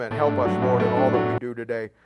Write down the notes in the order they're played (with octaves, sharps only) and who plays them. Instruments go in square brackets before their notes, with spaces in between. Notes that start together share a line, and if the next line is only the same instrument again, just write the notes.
[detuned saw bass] A2 [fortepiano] A3
[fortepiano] D4
[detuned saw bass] G2
[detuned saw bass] G2 [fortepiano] F#3
[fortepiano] F#2 [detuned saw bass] A2
[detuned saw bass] A#2
[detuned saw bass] A2 [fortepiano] A3
[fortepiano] D4
F#3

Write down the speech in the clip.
and help us, Lord, in all that we do today.